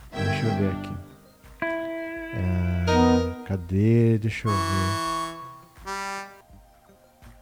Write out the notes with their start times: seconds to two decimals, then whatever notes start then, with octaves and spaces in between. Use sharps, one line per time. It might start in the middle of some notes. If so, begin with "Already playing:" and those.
0.12 G1 G2 D#3 E5 G5 G#6
0.53 D4
1.62 E4
2.88 B3 D#4 A#4
4.46 E3 C#6
5.86 G3